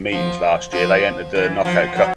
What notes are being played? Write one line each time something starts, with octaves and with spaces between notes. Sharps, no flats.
F3
F3
E3
F3
F#3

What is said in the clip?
meetings last year. They entered the knockout cup